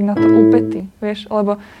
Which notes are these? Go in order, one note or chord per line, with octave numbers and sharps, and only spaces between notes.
A2 E4